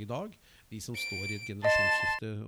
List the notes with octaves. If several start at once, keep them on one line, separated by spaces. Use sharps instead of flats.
D7
D#5 A5 C6 E7